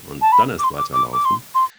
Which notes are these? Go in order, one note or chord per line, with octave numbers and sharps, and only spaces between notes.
A5
B5
D6
C6
D6
D6
D6
C6
C6